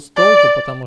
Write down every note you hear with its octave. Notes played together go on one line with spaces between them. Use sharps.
D5